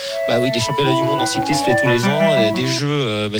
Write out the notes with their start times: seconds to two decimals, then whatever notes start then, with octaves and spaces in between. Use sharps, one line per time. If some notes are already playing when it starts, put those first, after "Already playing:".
Already playing: C#5
0.08 E5
0.33 A4
0.59 B5
0.84 A2 E4
1.01 B2
1.09 B4
1.18 A2
1.34 A2 C#4
1.51 G2
1.60 D5
1.68 A2
1.85 B2 B4
2.03 G3
2.11 E5
2.20 G3
2.36 G3 E4
2.54 F#3
2.61 E4